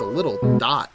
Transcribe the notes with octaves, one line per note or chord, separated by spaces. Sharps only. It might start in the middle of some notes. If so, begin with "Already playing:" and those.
Already playing: B4 B5
B2 G#3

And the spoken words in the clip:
a little dot